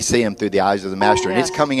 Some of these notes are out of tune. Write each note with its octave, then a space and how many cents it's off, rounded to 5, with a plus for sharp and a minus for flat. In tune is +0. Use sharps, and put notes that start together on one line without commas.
F#4 +0 A#5 -20